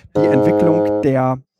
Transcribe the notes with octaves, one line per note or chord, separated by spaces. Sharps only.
G#2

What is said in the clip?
die Entwicklung der